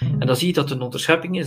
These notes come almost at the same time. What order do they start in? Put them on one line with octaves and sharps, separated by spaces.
B2 E3 D3 G#3